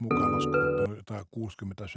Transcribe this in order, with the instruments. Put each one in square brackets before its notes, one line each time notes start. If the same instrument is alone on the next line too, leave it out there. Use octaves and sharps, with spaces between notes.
[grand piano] E2 D3 F#3 B3 [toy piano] A4
[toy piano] B4